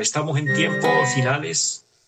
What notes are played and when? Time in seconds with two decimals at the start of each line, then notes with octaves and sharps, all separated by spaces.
0.46 D3 G3 C5 A#6
0.84 B3 C5 B5